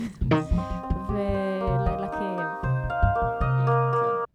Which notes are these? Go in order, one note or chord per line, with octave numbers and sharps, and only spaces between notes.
C3
D#3 D#5
F3
C4
F3
C4
D#3
A#2 G4
G2
C5
A#3
C3
D#3 D#5
D#4
D#4
C3 C5
A#2
F5
G2
A#3
A#2
C3 D#5
A#3
A#3